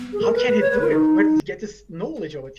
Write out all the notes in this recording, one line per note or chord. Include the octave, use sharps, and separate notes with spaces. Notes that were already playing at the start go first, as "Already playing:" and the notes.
G#4
A#4
B4
B4
C#5
B4
A#4
D#4